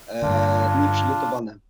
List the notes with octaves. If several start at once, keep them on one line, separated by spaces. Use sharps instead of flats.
G2 D3 D4 F4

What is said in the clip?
e, nieprzygotowane